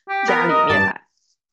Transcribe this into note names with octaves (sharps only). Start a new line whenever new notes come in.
G4
B3 A#4
D#5
G2 D5 A5